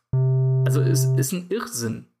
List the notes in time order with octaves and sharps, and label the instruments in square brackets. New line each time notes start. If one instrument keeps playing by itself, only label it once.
[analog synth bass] C3